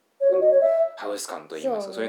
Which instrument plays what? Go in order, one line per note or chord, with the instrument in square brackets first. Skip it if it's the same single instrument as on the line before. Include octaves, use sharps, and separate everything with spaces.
[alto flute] C#5
F#4
D#5
C#5
E5